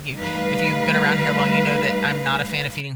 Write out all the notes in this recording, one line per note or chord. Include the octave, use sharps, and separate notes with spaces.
G3 A3 D#4 B4 F5